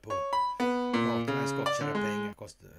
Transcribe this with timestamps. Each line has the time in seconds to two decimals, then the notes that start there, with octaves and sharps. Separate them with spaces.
0.10 C#5
0.33 B5
0.60 B3
0.94 A#2
1.28 C#3
1.66 D5
1.81 D3
1.95 G#3